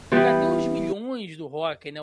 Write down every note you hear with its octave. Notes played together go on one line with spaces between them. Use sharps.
E3 G3 B3 G5